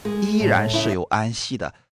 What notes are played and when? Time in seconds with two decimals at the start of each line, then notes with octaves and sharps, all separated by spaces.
0.05 G#3 G#4
0.39 A2
0.73 C#3 E4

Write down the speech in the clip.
依然是有安息的，